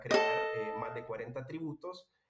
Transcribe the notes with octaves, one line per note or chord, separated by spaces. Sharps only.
A4 D#5